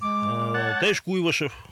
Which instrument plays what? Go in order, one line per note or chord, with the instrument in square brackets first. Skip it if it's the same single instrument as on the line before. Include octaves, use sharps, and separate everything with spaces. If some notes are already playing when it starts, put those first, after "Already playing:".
[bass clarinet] G#3 [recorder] D6
[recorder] C#5 [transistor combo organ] F#5 A5